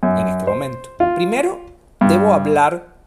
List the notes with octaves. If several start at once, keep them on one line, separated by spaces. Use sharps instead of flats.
F#2
C5
F4
G2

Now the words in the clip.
en este momento. Primero, debo hablar